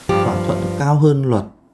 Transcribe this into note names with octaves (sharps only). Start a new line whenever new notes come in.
G2 F3 G4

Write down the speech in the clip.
thỏa thuận cao hơn luật